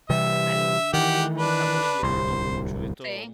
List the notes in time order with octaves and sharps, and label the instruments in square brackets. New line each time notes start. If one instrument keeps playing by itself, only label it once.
[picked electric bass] C3 E3 G3 [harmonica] E5
[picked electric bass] D#3 E3 [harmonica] G4 F#5
[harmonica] D4 B4
[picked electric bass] D1 C2 [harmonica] C5